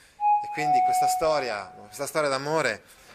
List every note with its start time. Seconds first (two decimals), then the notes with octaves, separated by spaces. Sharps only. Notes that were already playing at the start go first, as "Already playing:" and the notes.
0.19 G#5
0.58 F#5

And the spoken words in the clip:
E quindi questa storia, questa storia d'amore